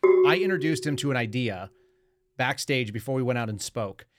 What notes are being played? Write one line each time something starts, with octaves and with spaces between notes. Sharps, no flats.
F#4 G4